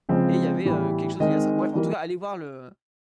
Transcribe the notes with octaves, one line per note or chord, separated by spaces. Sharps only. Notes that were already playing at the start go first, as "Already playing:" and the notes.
C#3 F3 G#3 C4
A2 E3 G3 B3 E4
D#3 G#3 C4 D#4 D#5
E3 G3 A#3